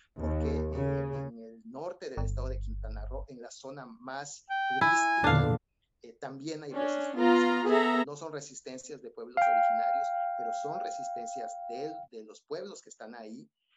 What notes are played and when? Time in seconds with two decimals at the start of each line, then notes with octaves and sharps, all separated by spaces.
0.18 D#2
0.73 C#3
2.17 G1
4.50 G5
4.81 E4 G#5
5.24 E2 A#2 D3 D4 F5
6.74 C#4 D4
7.18 B3 F4 A#5
7.68 B3 G#4 A4 E5 A#5
9.37 F5 G5